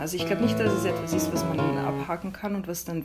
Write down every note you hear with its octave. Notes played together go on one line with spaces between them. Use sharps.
E3
A2
E3 F4
E3
F#2 D#4
C#3 E4
C#3 F4